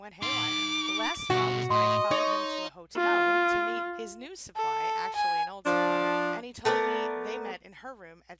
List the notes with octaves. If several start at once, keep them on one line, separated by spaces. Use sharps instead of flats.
D#4 C6 D6
B2 G3 F#4
A2 D#5 C6
D#4 C#5
F4
A4
G#5
F3 D4
A3 B3 A#4 D5